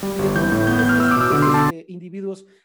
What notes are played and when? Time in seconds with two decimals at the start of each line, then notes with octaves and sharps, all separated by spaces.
0.03 G3
0.19 G1
0.35 E3 G6
0.52 A2
0.67 B3 G6
0.79 G6
0.83 E3
0.89 F6
1.00 B3 E6
1.11 D6
1.16 B2 E6
1.32 D3 D6
1.42 C6
1.48 D3
1.54 A5